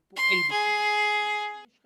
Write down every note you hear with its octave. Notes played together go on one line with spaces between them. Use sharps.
C6
G#4